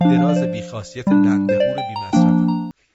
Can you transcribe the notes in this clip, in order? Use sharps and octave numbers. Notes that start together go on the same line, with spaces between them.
F3 D4 F5
F5
D5
C5
G3 D4
C5
D5
G5
A#5
F3 A#3 D4 G5
A#5